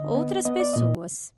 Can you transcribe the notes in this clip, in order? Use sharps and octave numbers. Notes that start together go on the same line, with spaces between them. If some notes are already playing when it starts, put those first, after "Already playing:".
Already playing: D3 D#5
B3
B3 D#5
D5
A#2 D#5